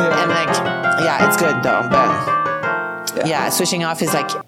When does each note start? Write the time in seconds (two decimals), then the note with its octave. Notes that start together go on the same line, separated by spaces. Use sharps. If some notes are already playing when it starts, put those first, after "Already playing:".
Already playing: D3 F#3 A3 G#4 A#4 E5
0.11 C5 D5
0.29 C5 D5
0.47 C3 F3 G#3 C#5 D#5
0.65 E5 F#5
0.83 F5 G5
1.02 E5 F#5
1.19 F3 G#3 C4 D#5 F5
1.43 D#5 F5
1.67 D#5 F5
1.91 D#3 F#3 A#3 D4 D5 E5
2.09 C#5 D#5
2.27 C5 D5
2.45 B4 C#5
2.63 F3 A3 C4 A#4 C5
3.35 E3 G3 B3
4.06 D#3 G3 A#3 C5 D5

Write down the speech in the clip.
Yeah. And like, yeah, it's good though, but yeah. switching off is like